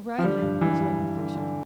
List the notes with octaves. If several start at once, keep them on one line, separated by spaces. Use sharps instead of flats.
F3
D3 G3
G2
G2 E3
G2
G2
D3
D3